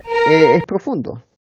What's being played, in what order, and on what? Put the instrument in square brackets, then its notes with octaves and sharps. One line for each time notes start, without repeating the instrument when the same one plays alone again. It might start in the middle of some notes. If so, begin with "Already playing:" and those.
[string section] A#4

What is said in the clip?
eh, es profundo.